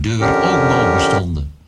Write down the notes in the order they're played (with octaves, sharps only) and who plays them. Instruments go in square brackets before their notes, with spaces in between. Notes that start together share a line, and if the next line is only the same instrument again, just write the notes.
[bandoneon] F2 D3 C#4 G4 A#4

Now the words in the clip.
deur ook bomen stonden,